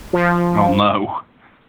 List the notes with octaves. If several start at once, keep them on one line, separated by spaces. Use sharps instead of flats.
F3